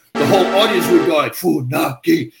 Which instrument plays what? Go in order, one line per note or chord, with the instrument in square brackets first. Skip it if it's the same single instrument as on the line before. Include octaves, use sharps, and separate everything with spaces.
[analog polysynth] A#3 C#4 G4 A4 A#4 E5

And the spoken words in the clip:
the whole audience would go like Funaki.